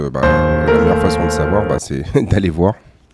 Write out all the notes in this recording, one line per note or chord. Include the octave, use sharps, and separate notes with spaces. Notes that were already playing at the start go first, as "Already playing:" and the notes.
D#2 C5
A3 A#4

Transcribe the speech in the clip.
bah, la meilleure façon de savoir, bah, c'est d'aller voir,